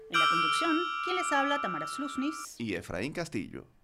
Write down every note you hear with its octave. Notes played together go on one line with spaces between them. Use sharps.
D6 E6 F6 G6 D7 F#7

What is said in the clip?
En la conducción, quien les habla, Tamara Slusnis y Efraín Castillo.